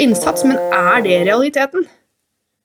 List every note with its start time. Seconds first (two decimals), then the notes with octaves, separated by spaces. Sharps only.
0.11 F3
0.21 D#3
0.32 F3
0.95 D#3
1.05 C#3
1.15 D#3
1.26 D#3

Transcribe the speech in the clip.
innsats, men er det realiteten?